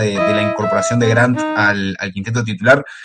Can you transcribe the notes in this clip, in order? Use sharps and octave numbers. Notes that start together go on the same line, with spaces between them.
E4 D#5
E5
C4
D#4